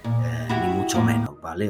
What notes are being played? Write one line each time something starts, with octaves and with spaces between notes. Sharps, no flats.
A#2
E4 F#4 G4
A2 A#3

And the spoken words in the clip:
eh, ni mucho menos, ¿vale?